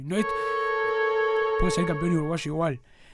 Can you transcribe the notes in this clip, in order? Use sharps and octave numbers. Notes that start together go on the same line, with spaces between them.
A4 A#4 C#5